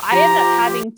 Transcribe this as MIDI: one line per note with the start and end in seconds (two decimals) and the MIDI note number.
0.12 0.81 53
0.12 0.81 67
0.12 0.64 82